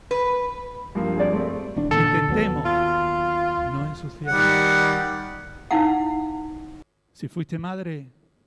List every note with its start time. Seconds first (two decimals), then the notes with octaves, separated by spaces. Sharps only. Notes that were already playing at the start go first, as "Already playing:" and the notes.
0.11 B4
0.95 G2 F3 A#3
1.17 G#4 D5
1.32 G3 A3 C4
1.76 E1 E2 D4
1.91 A#2 D3 A4
2.28 D#2 F#3 B3
2.65 F4
4.27 D#3 G3 F#5
5.71 D#4 E4 F5 F#5